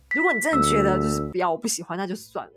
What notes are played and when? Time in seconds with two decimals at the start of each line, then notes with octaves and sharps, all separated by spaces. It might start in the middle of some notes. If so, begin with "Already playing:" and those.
0.11 B6
0.53 D2 E6